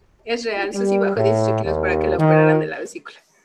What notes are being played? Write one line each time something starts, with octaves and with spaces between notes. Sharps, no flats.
G3
A2
D#2
D#3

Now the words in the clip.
Es real, Susi bajó 18 kilos para que le operaran de la vesícula.